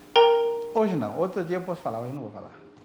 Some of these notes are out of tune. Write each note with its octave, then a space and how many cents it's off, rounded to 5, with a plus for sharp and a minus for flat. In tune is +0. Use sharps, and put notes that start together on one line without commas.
A#4 +0 G5 +10 A#5 +0